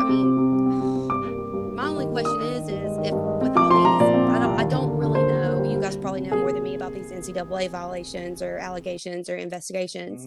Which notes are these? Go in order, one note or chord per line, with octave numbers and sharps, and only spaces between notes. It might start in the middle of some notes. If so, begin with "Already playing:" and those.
Already playing: C4 D6
C3
C3
C3
G3
C4
C3
C4
G2 D6
A#3
G3
G2
G2
G3
D#3
A#3
D4 D#6
D#3
D#3
G2
G#3
D#3
G2
G#3
C4
F3 D6
F3 C6
F3 A#5
A#2 D5
C4
C4
C2
D#2
D3
A#3
D3
A#3 C5
A#3
A#3
G3
G3
G3
C3
C3
A#3 G#4
A#3